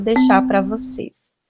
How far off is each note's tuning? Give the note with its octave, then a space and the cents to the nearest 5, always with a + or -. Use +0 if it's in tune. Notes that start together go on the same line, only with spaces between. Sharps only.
C4 -30